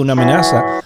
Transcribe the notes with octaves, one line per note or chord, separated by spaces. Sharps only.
E3 F#3